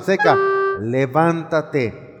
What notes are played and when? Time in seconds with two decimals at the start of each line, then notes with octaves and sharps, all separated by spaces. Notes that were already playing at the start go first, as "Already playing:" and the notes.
0.19 G#5
0.24 A4
0.29 G4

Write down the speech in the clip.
seca, levántate